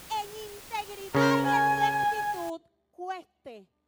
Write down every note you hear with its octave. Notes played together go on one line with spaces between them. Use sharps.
C#3 C#4 A#4
G#5